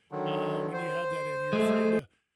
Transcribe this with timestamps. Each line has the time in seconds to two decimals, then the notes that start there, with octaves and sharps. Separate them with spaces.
0.12 D3 D#3 F#3
0.73 C5
1.53 G#3 A3